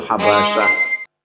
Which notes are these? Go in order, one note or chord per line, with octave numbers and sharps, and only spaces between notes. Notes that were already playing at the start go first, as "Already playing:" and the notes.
G#3
C7